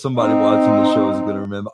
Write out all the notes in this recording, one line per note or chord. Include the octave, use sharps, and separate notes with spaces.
C4 D#4